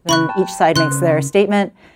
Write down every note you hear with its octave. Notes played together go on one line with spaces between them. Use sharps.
C#3 E4 B5 C#6 F#6
G5 A5
C#3 C6 F#6